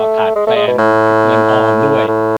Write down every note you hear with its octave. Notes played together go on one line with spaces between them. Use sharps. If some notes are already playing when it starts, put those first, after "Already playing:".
Already playing: A3
G#3
A3
G#3
B2
A2
A2